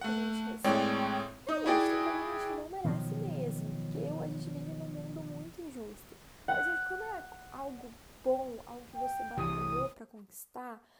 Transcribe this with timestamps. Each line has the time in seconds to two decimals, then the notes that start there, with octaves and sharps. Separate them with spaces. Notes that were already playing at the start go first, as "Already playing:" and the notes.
0.01 A3 F#5
0.64 A2 G#3 C4 C#5 D5 G5
1.49 D#4
1.66 E4 F#4 G#4 D5 G5
2.84 B2 D#3 F3 F#3
6.48 F#5
8.95 G5
9.37 C2 C3 E3 D#6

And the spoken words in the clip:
quando a gente recebe. Realmente, tem coisa que a gente não merece mesmo, porque a gente vive num mundo muito injusto. Mas acho que quando é algo bom, algo que você batalhou para conquistar,